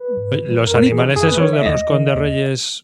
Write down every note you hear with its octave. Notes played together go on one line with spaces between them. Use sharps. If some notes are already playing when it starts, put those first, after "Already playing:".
Already playing: B4
G#2
E3
F#2 A#4
E3 G#4
F#2 G#4
B4
E3 C#5
E5
D#2 D#5
D#3
D#2